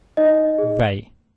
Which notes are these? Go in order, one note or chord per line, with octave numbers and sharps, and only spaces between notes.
D#4 D#5
G#4